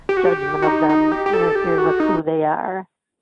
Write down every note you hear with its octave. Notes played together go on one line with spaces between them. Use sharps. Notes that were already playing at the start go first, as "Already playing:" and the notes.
G4
F#4
G4
F#4
D#4
D#4
G4
G4
A4
G4
F#4
D#4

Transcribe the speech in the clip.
judgment of them interfere with who they are.